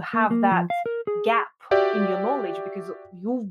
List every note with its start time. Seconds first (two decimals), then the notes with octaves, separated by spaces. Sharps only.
0.13 A#3
0.31 A#3
0.51 F3
0.70 F5
0.86 A#4
1.07 G#4
1.71 F#4 G4 D5 E5 G5